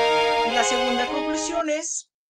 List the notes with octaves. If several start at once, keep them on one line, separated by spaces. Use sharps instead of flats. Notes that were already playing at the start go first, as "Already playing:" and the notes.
Already playing: D#4 A#4 F5 G#5
G#4 C5 F#5
D#4 G#4 D#5